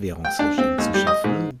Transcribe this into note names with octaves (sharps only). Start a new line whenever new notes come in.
G5
D4
C4
D#2
G3
D#5
G#2